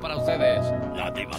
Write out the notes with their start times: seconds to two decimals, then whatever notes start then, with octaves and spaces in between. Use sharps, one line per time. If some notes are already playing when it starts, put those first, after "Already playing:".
0.16 B2 D#5
0.28 E5
0.40 D#5
0.56 B2